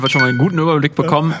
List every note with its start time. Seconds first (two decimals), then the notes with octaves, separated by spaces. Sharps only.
0.06 G7
0.13 C#7
0.19 F#6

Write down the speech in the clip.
Fall schon mal einen guten Überblick bekommen.